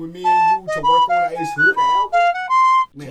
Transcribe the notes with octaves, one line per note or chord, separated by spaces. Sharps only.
A5
D#5
B5
F5
G#5
F#6
B5
F5
F#5
C6